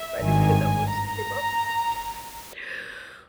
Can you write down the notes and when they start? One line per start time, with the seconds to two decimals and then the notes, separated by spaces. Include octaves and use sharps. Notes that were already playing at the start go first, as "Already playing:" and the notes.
Already playing: E5
0.21 G#1 G2 D#3 G#5
0.91 A#5